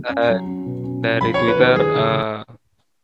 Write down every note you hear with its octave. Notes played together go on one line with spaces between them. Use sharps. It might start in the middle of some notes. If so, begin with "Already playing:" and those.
C#4
F#3
C#4
B2
C#4
C#4
F3 B5
C#5
A#3
B4
D#2
F3 G#4
C#3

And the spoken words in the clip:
Eh, dari Twitter eh,